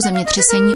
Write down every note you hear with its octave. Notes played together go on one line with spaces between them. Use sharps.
F#5
F5
D#5
B4
A#4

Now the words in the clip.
zemětřesení